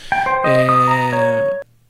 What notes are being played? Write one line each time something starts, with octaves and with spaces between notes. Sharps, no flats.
G5
C5
D#5
D#6
A#5
C#5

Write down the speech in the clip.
É,